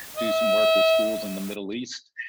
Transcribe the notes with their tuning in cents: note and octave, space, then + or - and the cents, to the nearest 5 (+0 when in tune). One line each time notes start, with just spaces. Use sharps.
E5 -35